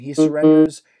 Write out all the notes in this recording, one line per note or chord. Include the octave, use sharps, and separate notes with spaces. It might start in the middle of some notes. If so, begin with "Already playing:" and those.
D#3
D#3